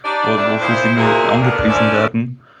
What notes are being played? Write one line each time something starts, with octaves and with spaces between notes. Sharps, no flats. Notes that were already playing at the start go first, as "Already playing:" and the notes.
D4 D#4 G4 D5
F2 D4 E4
A#2 E4 G#4 C5
E2 A#2 A#3 E4 F#4 G#4
A#2 D3 B3 D4 A#4 D5
C#4 D4 E4 A#4 C5 D5